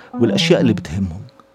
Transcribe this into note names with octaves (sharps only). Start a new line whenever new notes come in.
B3
G3
E3
F3